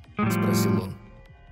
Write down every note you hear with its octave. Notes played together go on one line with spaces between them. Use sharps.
A2 F3 G3 G#3